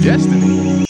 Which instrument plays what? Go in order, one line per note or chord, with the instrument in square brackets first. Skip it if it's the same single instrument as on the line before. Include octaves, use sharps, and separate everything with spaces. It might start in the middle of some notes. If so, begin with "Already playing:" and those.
Already playing: [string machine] F#2 D#3 F#3 C#4